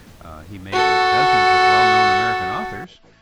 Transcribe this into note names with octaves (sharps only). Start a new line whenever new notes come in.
F#4 A4